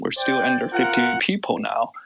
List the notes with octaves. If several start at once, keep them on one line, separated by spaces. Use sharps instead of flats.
C5 D5 G5
F4 A#4 F#5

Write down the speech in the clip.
We're still under 50 people now.